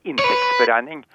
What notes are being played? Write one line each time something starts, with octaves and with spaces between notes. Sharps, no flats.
C#5
B4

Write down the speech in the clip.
inntektsberegning.